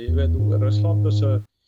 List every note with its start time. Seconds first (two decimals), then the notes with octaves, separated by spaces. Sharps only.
0.08 E2
0.39 G#2